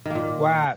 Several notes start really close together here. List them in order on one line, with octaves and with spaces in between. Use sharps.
D#3 A#3 A#2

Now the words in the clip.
ว่า